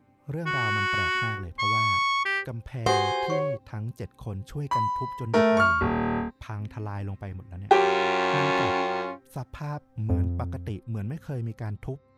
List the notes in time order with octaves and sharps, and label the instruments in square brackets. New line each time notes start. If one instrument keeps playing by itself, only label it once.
[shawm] F#4
C#6
G4
[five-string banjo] F#4 [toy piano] G4 A4 F#5 [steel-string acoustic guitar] C5 [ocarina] G#5
[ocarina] C#5 [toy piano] C#6
[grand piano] B5
A3 A#4
C#6 F6
D#1
[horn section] F#2 C#4 F4 [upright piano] G4
[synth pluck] F2